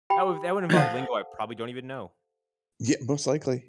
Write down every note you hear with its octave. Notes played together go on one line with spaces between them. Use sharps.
G4 G5 B5
A4 C5 F5 F#5 A5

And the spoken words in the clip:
That would, that would involve lingo I probably don't even know. Yeah, most likely.